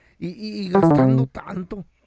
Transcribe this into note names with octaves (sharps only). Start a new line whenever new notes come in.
G3
E3
D3
C3